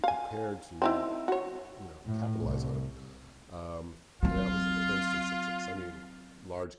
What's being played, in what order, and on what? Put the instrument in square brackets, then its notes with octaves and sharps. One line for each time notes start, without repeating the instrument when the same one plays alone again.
[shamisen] F5 G#5
C4 D#4 E4
F#4 C#5
[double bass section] A2
C2
[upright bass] F#3 C4 [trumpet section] F4